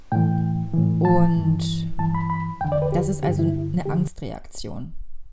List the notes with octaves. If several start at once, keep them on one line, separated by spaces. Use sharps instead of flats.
A2 E3 G5
A2 E3
A5
G2 E3
G2 E3 A5
B5
B5
E2 D3 G5
D5
B4
G4
G2 D3 G4
E4
D3 G4